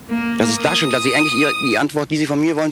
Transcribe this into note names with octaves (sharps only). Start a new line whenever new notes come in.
A#3
D#6